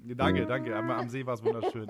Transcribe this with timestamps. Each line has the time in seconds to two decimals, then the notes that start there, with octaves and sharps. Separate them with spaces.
0.21 F#2 E4
0.37 D#4
0.52 D#4
0.67 E4